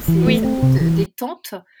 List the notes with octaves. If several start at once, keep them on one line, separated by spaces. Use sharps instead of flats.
E3
A3
C4
C3
E3